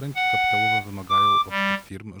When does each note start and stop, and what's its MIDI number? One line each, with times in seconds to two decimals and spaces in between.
0.16 0.78 78
1.10 1.41 86
1.50 1.74 55